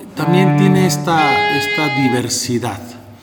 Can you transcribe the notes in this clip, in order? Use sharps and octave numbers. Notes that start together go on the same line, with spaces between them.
D3
G#4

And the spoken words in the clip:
también tiene esta, esta diversidad.